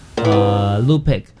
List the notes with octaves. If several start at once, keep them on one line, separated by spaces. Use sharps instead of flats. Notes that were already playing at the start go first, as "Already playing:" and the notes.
A#2
E3
C3